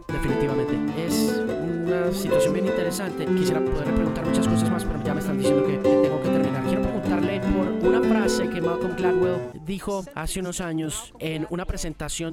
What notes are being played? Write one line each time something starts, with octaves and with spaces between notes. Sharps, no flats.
E3
B3 E4 A4
D3
A3 D4
D3
A3 D4
B3
F#4 C5 E5
B3
F#4 C5 E5
G3
B3 E4 A4 C5
G3
B3 E4 A4 C5
F#3
C4 G4
F#3
C4 G4
C3
E3 A3 C4
C3
E3 A3 C4
A2
G3 B3
A2
G3 B3
G3
D4 G4 C5
G3
D4 G4 C5
C3
G3 C4
C3
G3 C4
B2
G3 B3 D4
B2
G3 B3 D4
A3
C4 F#4 B4
A3
C4 F#4 B4
B3
F#4 B4
B3
F#4 B4
B2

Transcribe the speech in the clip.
definitivamente. Es una situación bien interesante. Quisiera poderle preguntar muchas cosas más, pero ya me están diciendo que, que tengo que terminar. Quiero preguntarle por una frase que Malcolm Gladwell dijo hace unos años en una presentación